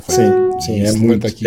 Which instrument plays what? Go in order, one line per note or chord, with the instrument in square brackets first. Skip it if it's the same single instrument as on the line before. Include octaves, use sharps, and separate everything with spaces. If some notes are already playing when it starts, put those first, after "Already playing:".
[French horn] F#4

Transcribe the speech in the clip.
feito. Sim, sim é, muito, aqui...